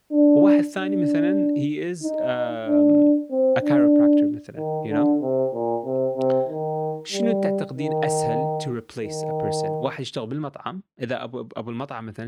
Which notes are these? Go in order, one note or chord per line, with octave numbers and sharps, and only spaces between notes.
D4
D4
D#4
D4
C4
D4
D#3
D3
C3
A#2
C3
C3
D#3
G3
D#3
D#3